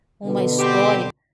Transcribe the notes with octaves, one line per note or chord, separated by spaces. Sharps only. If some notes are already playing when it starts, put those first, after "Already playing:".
B2 D3 B3
C4 G4